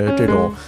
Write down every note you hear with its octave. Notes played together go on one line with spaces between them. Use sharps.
C#4
G#3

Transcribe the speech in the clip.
这种、